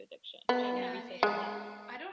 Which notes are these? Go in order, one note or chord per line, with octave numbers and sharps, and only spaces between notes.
B3
G#3